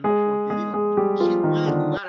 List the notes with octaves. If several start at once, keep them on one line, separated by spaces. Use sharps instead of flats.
G#3 G#4
G#3 G#4
G#3 G#4
G3 G4
F3 F4
D#3 D#4
D3 D4